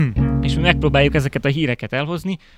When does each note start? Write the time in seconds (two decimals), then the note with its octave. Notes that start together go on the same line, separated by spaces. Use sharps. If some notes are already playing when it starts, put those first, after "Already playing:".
0.16 C2 C#3 A#3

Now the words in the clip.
és mi megpróbáljuk ezeket a híreket elhozni